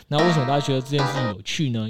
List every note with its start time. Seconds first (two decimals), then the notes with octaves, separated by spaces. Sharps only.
0.18 A3 A#3 D#4 E4 A#4
0.98 D4 G4 G#4 B4 F5
1.15 C4 D#4 A#4